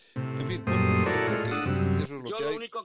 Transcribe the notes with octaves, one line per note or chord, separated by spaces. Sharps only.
A2 C3
F#2 A#2 G3 A3 C5 D#6
E4 F#4 A4 A#4 C#5 D5
A2 G#3 F4
D4 F#5 D#6 E6
F#2 C3 G3